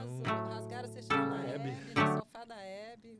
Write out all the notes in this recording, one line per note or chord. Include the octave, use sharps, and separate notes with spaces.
A2 F#3 A3
C#3 G3 A4
D3 F#3 A3 G4